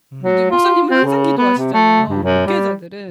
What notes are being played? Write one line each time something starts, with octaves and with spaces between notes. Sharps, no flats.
F#3
F4
C4
C#3
B3
C3
A3
G2
F#2
G3